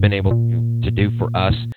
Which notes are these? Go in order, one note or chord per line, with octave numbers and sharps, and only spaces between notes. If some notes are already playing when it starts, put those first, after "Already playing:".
Already playing: G2
A#2